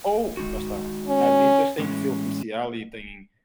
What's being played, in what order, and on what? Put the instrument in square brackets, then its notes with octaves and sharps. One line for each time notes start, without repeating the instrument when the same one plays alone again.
[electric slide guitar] D#3 G#3 D#4 F#4
[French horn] C#4
[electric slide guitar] A2 E3 G#3 C#4